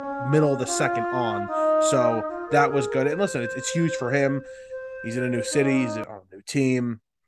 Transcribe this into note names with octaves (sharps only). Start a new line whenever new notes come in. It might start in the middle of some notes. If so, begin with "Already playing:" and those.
Already playing: C#4
G4
F4
D#4
F4
A#4
G#4
A#4
C5
C5
D#4
C#4
D#4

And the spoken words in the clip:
middle of the second on. So that was good. And listen, it's, it's huge for him. He's in a new city. He's on a new team.